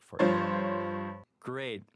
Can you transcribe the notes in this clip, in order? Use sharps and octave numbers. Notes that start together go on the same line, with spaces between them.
G2 F3 C5 C#5 C6 A6